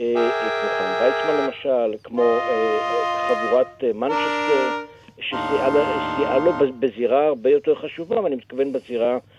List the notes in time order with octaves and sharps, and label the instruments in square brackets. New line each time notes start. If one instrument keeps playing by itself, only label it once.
[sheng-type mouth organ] G#4 A#4 E5 G5 G#5 D6
[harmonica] F4 D#5
D4 A#4
[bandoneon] D#2 A2 D4 D#4 F5 C6